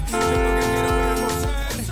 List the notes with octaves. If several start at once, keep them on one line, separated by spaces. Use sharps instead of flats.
C3 F4 A4